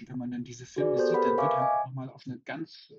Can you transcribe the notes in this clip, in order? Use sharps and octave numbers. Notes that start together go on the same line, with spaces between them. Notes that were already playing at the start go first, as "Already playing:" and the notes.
F#4 G#4 B4 D5
B3 G4 A4 C5 G6
A#4 B4 F#5 B5
C#5 E5 F5 G#5 C#6 D6
D#5 G#5